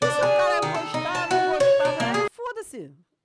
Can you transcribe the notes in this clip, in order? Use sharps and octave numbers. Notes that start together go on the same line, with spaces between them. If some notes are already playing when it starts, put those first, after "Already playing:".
D4
G#4
D#3
A4
D#4
A5
F#4
C#5
D4
A#3
G#4